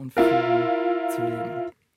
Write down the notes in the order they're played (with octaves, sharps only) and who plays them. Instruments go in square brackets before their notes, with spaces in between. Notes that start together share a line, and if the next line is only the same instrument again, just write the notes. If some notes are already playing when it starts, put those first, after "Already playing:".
[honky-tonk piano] E4 F4 A#4